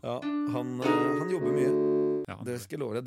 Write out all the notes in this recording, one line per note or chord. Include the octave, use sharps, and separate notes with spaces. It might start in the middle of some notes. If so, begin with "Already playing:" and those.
D4
D3 D#4 F#4 G#4
D2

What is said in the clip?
Ja, han, eh, han jobber mye. Ja, Det skal jeg love deg.